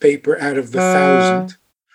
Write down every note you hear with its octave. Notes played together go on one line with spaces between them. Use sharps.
F#3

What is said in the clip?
paper out of the thousand.